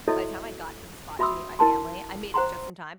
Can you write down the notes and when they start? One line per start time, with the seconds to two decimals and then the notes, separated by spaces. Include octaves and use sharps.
0.08 E4 F#4 A4 C#5 D#5 E5
1.19 F#4 E5 B5 C6 D#6 E6
1.59 E4 A#4 A5 C6
2.34 C5 F#5 A#5 C6